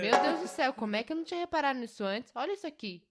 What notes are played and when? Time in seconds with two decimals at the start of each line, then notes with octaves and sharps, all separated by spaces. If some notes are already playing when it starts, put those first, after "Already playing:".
0.13 F#3 C#4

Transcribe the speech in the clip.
Meu Deus do céu, como é que eu não tinha reparado nisso antes? Olha isso aqui.